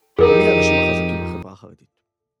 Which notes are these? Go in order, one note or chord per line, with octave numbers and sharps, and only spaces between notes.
F2 D#4 G4 G#4 A#4